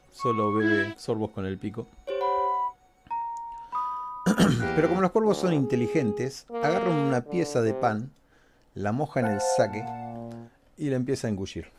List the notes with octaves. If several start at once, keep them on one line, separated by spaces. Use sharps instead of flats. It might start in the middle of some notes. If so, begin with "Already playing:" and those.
C#6
E4 G#6
G4 C5 C#5
F#5 B5
A#5
B5 D#6
E2 A#3 G4 F#6
D2
G#4
A#3
D3
C3
C5 F5 F#5 A5
A#2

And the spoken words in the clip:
Solo bebe sorbos con el pico. Pero como los cuervos son inteligentes, agarra una pieza de pan, la moja en el saque y la empieza a engullir.